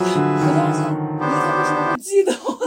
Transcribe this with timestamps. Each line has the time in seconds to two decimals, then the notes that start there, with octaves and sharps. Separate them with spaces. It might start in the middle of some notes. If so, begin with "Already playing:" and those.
Already playing: F3 F#3 G#4 B4 E5
0.15 D3
0.41 D#3
1.20 B3 D4 G4 C5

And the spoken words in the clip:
我当时想。哎，他为什么会记得我？